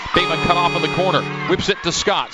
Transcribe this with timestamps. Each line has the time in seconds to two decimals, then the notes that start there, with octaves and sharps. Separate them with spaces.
0.14 D3 F#3 G#4 D#6